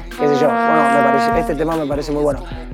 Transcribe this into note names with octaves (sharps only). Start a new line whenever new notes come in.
B3
A#3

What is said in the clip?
qué sé yo. Bueno, me parece, este tema me parece muy bueno.